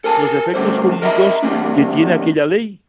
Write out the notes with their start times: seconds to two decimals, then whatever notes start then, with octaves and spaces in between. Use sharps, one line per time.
0.04 A4 A#4 G#5 A5
0.54 D2 C#3 G3 A4 C5
1.02 A#4 D#5 E5 A#5 B5
1.43 E3 G3 A#3 D4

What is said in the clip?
los efectos jurídicos que tiene aquella ley.